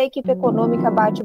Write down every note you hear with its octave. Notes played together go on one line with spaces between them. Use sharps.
F#3
D#3 E3 B3 C4 D#4 F4
F3 F4 F#4 E5
D3 F#3 B3 D4 E4 B4
D#3 G3